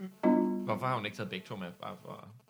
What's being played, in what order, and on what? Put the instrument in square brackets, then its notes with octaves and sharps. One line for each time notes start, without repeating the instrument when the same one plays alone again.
[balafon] G3 B3 D4 E4 F4 D#5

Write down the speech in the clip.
Hvorfor har hun ikke taget begge to med? Bare for...